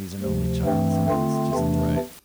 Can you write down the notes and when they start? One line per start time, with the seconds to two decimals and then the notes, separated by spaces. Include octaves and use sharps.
0.21 D2 C3 F3
0.65 G2 E3 A3 C4
1.09 D3 A3 C4 F4
1.52 E2 C3 E3 A3 D4